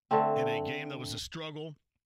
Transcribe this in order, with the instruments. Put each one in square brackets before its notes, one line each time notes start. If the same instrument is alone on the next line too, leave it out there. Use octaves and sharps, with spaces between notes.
[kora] D3 A3 C4